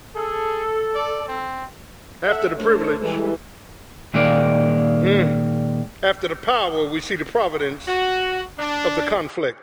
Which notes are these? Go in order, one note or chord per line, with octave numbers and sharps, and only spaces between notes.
G#4 A4
D5
C4
A4 E5 F#5
A3 D4 A#4 C5 C#5
E3 G3 G#3 G4 A4 B4
A#2 D#3 G#3 A#3 D5
F#4
D4